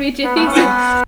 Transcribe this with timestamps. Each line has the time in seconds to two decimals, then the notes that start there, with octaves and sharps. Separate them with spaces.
0.24 B3
0.36 A3
0.41 B3
0.47 C#4
0.57 B3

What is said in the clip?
read your thesis?